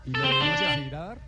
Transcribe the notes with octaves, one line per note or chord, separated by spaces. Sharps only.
A4
C4
C5
D4